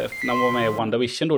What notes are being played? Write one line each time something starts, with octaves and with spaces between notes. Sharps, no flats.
C7
B6
C6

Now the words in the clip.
när hon var med i Wonder Vision då.